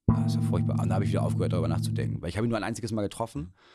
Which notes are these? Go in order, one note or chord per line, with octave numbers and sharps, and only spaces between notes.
A2 D#3 A#3